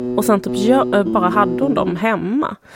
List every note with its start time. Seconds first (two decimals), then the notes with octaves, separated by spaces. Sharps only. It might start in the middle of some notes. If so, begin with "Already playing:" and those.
Already playing: B2
0.48 B2
1.05 A2
1.33 B2
1.61 D3
1.76 F#3